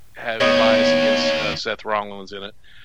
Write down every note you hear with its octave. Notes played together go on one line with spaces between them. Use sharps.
D#2 A2 B3 C#5 D#5